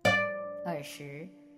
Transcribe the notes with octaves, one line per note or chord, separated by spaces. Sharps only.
D5